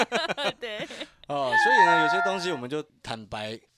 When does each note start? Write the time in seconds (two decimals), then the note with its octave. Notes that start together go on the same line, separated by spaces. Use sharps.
1.52 A5
1.61 G#5
1.69 A5
1.78 A#5
1.86 F5